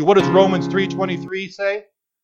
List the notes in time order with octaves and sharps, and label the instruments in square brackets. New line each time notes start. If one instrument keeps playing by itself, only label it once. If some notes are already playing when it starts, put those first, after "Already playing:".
[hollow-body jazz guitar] C#3 F3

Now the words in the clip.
What does Romans 3:23 say?